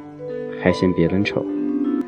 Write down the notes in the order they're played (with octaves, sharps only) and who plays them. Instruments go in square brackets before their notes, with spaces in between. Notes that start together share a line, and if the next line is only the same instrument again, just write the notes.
[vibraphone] B4
A4
G4
D4
D4
B3
C#4
E4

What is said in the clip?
还嫌别人丑。